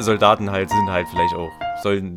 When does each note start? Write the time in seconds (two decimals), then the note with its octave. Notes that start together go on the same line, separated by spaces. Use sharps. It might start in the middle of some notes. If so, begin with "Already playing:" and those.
Already playing: D#2 C4
0.71 A#5
1.16 A#5
1.61 F5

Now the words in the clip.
Soldaten halt sind halt vielleicht auch, sollen